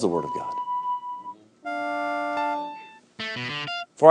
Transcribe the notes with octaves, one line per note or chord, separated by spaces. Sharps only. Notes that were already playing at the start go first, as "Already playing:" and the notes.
B5
D4 F5
A5
A3
B2
D3
F5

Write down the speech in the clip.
the Word of God. Before